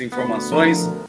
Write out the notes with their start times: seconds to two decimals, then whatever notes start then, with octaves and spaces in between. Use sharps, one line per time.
0.12 D2 B3
0.52 F3 D4 A#4 A#5